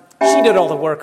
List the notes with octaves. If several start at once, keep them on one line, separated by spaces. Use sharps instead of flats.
C#4 G4 E5 G#5 B5